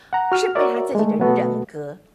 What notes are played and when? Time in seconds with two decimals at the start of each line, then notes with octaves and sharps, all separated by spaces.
0.13 F#5 A#5
0.32 F#4 F6
0.55 F#4 A#4 C#5 D5 E5
0.95 G#3 A3
1.19 B2 F#3 A3 B3 F#4 A4